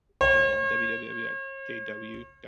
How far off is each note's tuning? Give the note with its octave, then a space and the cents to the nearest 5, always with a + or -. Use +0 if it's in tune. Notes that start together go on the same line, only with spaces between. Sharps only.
C#5 -45